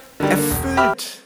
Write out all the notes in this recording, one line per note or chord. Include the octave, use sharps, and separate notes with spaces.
D3 D#3 G3
D3 A#3
E1
G4 E5 B5 D6 F6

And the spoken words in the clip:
erfüllt